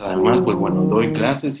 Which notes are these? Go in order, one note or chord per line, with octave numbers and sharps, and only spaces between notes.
F#3
F3
D#3
D#3